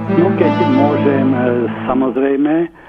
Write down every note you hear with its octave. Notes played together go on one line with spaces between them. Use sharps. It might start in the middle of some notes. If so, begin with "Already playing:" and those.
Already playing: A2 E3
G3
D4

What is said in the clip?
No keď môžem, e, samozrejme,